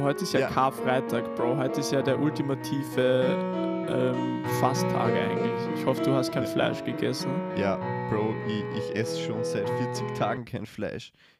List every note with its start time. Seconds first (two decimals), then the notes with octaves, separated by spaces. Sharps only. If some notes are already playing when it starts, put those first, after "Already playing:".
Already playing: G#3 F#4
0.16 G#3
0.46 A#2
0.78 A#3
1.07 C#4
1.38 E4
1.69 A#3
2.00 B2
2.30 D#4
2.61 D#4
2.92 B3
3.22 F#3
3.53 E4
3.84 F#3
4.13 D#4
4.44 B2
4.75 F#3
5.05 A#3
5.37 A#3
5.66 D#3
5.97 E4
6.28 E4
6.58 C#3
6.89 D#3
7.19 F#3
7.50 F#3
7.81 B2
8.12 G#3
8.42 G#3
8.72 B3
9.03 E3
9.33 B3
9.64 B2
9.95 G#3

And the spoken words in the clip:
Heute ist ja, Ja. Karfreitag, Bro. Heute ist ja der ultimative ähm, Fasttag eigentlich. Ich hoffe, du hast kein Ja. Fleisch gegessen. Ja, Bro, ich, ich esse schon seit 40 Tagen kein Fleisch.